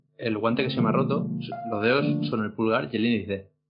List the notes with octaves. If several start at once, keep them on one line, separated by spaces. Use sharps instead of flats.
C#3 A3 C4
B2 D3 F3 G#3 A#3
F5
D3 F3 A3 A#3 D4